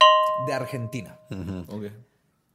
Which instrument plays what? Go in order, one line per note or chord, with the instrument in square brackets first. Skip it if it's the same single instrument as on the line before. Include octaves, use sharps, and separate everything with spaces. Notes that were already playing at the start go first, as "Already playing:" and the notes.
[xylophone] D#5 C6 F7 F#7